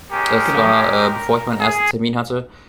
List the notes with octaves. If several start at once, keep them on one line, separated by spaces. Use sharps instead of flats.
G#3 C#4 G4 A#4
G#4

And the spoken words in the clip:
Das Genau. war, äh, bevor ich meinen ersten Termin hatte.